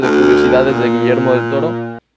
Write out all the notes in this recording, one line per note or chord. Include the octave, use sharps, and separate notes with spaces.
D2
A#2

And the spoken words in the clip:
de curiosidades de Guillermo del Toro.